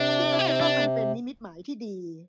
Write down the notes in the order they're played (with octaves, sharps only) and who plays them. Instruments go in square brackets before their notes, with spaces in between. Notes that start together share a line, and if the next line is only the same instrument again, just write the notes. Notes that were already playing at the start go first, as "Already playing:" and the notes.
Already playing: [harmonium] C3 [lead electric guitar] D4
[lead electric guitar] G4
C4
D4